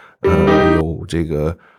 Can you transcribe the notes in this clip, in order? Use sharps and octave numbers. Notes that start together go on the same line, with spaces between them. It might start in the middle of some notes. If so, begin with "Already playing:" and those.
G3
D#4 G4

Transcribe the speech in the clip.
呃有这个